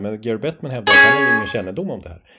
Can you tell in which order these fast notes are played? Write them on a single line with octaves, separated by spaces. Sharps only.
G#4 C#5 C#4